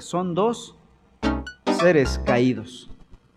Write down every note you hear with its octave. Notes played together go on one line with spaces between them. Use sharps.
C2 A3 C#4 D#4 F6
F#6
G3 B3 D4 D#4
E5 C#6 D6 A6 D7 D#7
C2 F6
G#3 C#5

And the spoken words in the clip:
Son dos seres caídos.